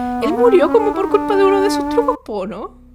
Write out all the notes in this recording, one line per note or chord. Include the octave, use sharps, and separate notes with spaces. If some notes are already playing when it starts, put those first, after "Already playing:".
Already playing: B3
A3
A#3
B3
C4
C4
C#4
D4
E4
D#4
D4